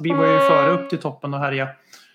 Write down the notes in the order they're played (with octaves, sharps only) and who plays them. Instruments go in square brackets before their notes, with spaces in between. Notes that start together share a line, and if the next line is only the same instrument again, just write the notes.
[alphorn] C#4